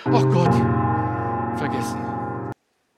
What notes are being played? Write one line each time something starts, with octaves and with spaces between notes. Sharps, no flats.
G#2 C3
F#2 A#2